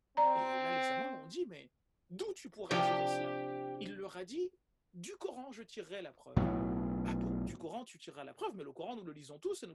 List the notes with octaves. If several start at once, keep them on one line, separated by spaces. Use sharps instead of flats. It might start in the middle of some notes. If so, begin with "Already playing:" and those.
C4 D5 A#5
C3 F3 D4 G4 G5
B1 A2 B3